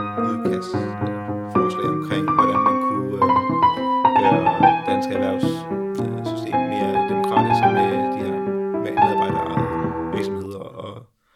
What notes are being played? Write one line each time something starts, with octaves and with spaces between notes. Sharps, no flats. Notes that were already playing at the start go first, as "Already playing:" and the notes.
Already playing: G#2 D#6
A#3
F#3
G#2
G#2
G#2
F#3 D6
D#3
D#3
D6
C4 C#6
D6
C4 C#6
C3
C4 C6
B5
C6
E3
B5
C4
C4 A#5
A5
G#5
E3
A5
E3 G5
G#5
C4
C4
E3
G3
A#2
E4
C4 G#5
G3
G#5
G3
A#2 A5
G#5
G3 G5
G#5
C4
G3
G3
E4
G#5
G3 A5
E2
E2
E2
G3